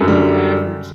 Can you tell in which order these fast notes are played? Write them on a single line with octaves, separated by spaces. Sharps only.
F#2 D3 G3